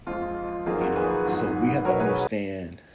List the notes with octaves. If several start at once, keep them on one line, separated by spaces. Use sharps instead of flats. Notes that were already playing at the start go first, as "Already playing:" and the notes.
F2 F3 G#3 F4
F2 D#3 F#3 A#3 F4 G#4
F#4 A#4
G#4 B4
G#2 D#3 F#3 B3
B2 F#3 B3 A#4 C#5
G#4 B4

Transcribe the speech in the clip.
You know, so we have to understand